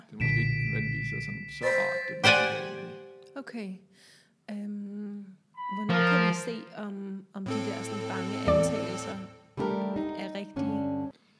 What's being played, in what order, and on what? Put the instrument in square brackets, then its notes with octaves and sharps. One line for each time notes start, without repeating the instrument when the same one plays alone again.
[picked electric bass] B1 A#2 D3 [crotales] B6 D7 E7
[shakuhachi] C5 [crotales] A6 B6
[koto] G4 C5 D5 F#5 G#5
[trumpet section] B5
[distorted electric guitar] F3 [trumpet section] A#4
[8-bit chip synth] A2 C4 A4
[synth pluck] E2 D5
[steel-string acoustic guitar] G3 A3 D4 E4 G4 A#4
D#4
G2 D3 C#4 D4